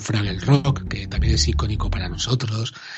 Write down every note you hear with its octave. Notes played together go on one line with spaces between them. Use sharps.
F3
F#2
G2
D2
E3
A3
F1
D#3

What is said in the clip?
Fraggle Rock, que también es icónico para nosotros,